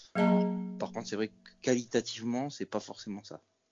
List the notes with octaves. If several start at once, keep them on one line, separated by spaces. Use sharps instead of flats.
F#3 A#3 G#4 D#5 A5 A#5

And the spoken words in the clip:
Alors, Par contre, c'est vrai que qualitativement, c'est pas forcément ça.